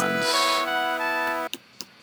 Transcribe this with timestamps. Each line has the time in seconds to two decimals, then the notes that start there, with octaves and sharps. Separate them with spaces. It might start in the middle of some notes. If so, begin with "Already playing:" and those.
Already playing: B3 E4 B4
0.32 C#5
0.65 F#5
0.98 A5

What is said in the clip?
once.